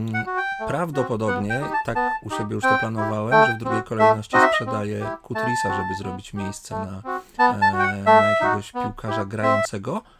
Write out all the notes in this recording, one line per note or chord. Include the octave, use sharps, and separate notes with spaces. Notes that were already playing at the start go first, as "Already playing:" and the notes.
F#5
F#4
G5
A3
C4 F#4
B3 F#5
G5
D#4 G4
A5
B3 A5
D#4 G4
C4 G5
E4 G4
A3 G5
C4 F#4
A3 E5
C4 D#4 F#4 D#5
E5
D#5
C4
E4 G4
A3 A5
C4 F#4
B3
D#4 G4
A3
C4 F#4
B3 A5
A5
F#4
G5
F#5
A3 E5
D#4 F#4
B3
E4 G4
C4 E5